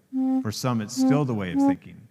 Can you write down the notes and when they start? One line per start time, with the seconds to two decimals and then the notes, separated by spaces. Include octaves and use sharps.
0.13 C4
0.97 C4
1.53 C#4